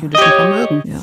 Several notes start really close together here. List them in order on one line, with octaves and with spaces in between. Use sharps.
D#5 G4 C#5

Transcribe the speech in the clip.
jüdischem Vermögen.